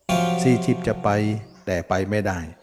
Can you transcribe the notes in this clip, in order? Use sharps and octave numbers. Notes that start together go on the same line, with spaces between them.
C3 F3 F#3 F4 G4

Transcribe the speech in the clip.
สี่สิบจะไปแต่ไปไม่ได้